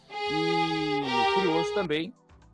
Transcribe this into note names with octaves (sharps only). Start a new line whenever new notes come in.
G#4
G4 A#4
G#4